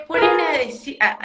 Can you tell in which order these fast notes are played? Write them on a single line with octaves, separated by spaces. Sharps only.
B4 A#4 G#4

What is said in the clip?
ponen a decir,